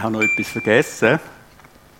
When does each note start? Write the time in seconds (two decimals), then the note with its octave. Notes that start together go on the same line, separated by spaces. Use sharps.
0.22 D7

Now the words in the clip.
habe noch etwas vergessen.